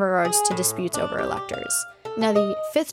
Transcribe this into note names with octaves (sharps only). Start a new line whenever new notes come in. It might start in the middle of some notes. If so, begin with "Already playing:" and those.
G#4
A2
D4
G4
G4
F5
A4
A4
D#5